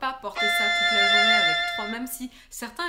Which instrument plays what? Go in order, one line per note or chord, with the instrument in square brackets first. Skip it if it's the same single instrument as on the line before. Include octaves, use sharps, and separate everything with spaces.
[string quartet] F5 A6